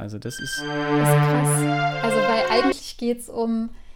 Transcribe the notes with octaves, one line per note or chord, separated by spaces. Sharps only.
G6
D3
F5
C5
F#4